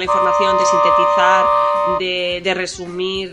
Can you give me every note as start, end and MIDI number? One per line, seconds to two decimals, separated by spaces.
0.08 1.97 74
0.08 1.97 82
0.08 1.97 84
0.08 1.97 86
0.08 1.97 87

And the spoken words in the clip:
la información, de sintetizar, de, de resumir,